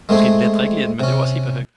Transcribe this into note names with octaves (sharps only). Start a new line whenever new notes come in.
G#3 A3 C4 G#4
C3 C#4